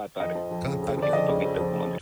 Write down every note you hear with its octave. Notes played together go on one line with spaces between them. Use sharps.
F2 D#5
F3
F2
C#3
F2
F3
D5
F2 D#5
C#3
F2
F3